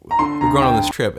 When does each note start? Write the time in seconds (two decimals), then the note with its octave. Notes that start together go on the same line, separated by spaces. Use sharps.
0.11 A#5
0.19 D3 C6
0.41 D2 A#5
0.62 D3 G5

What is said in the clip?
"We're going on this trip,"